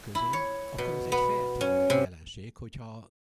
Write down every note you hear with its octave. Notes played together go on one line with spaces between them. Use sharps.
E4
C#5
B2
B3
C#4
C3